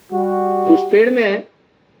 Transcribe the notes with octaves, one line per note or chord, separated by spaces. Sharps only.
G3 F#4